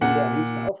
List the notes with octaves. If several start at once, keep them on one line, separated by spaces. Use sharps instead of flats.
A#2 F#5